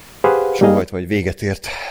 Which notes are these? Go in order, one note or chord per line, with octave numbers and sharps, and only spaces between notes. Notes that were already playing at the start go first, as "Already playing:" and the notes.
G4 G#4 B4 C5 F5 F#5
G3 A#3 D#4 G#4 D#5 F5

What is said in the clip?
sóhajt vagy véget ért.